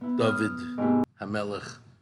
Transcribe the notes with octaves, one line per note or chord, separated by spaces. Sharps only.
B3 E4
D#6 F6
G#2 C3 G#3 A3 B3 E4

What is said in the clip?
David Hamelech